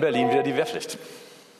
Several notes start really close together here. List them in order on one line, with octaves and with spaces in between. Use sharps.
A#4 F5 F4 F#5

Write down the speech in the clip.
Berlin wieder die Wehrpflicht.